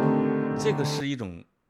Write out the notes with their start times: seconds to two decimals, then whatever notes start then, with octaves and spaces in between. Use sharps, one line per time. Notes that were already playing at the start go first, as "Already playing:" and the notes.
Already playing: D3 D#3 A3 C4 G4
0.59 D3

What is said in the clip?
这个是一种